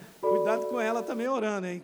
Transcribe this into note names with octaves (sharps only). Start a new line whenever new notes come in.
F#4 A4 D5 B5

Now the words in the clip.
cuidado com ela também orando, hein?